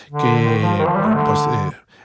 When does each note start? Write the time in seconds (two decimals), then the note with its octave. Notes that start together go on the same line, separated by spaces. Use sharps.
0.10 D3
0.44 D#3
0.62 F3
0.79 D#3
0.87 F3
0.95 G3
1.04 A3
1.13 D3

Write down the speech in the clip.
que pues... Eh,